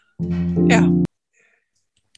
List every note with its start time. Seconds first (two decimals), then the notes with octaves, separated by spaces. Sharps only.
0.19 F2
0.56 D3 F3 C4 G4